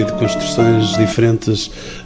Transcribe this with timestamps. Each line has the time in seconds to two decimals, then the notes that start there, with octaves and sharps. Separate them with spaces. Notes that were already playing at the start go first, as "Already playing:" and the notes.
Already playing: A3 D#5
0.12 F#3
0.24 E5
0.36 D3
0.59 F#3 F5
0.83 F#3
0.93 E5